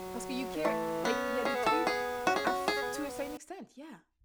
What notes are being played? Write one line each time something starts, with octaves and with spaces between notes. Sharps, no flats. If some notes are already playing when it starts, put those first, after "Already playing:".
Already playing: F#3
D#3
E3 A3
B3 C#4
C#4 G#4
B3
A3 A4
B3
G#4
C#4 F#4
G#4
F#4
G#4
C#4
B3
C#4
B3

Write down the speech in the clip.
Parce que you care, like, il y a des trucs, to a certain extent, yeah.